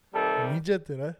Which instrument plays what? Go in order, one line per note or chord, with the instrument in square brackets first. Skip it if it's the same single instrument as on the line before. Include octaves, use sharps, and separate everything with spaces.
[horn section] C3 D#3 G3 A4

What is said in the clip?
midžeti, ne?